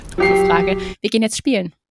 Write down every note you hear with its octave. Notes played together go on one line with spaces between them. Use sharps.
F#3 G4 C7